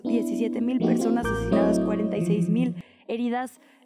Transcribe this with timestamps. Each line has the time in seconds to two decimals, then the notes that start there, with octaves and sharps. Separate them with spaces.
0.05 B3 D4 E4
0.80 F3 A3 A#3 D#4 F#4 G4
0.99 C4 F4
1.23 A1 A2 A#4 D6 G6
1.51 F#3 A3 C4 E4 C#5 D#5
2.17 E3 F3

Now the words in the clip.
17 mil personas asesinadas, 46 mil heridas,